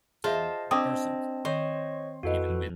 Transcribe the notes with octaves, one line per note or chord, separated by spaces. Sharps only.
F4 G#4 C5 D#5 E5 A5
C4 D4 D#5 A5 D6 D#6
D#3 C5 C#5 D#5 C#6
F2 F#4 A4 B4 D#5